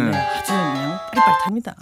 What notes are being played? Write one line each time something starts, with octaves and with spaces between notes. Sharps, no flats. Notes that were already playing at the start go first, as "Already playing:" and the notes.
G4 G#4 D5 G5
E4 F#4 G#4 D5
E5
C5 A5 C6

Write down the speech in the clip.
네, 아주 그냥 빠릿빠릿합니다.